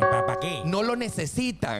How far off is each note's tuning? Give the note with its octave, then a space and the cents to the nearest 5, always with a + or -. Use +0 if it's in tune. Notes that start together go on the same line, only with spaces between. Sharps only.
F#4 +45 C#5 +0